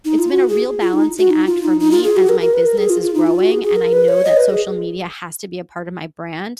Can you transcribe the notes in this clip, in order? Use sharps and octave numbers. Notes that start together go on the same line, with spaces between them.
D#4
F4
F#4
G#4
F4
D#4
F#4
D#4
F4
D#4
D#4
F4
G#4
F#4
A#4
A#4
B4
A#4
G#4
F4
F4
D#4
F4
F#4
G#4
G#4
A#4
B4
C#5
D#5
B4
G#4